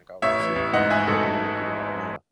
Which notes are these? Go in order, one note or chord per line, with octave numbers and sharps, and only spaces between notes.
A1 C#5 E5
E3
A1
G#2 D#5 F#5
G#3 E5 G#5
G#2 F#4 A4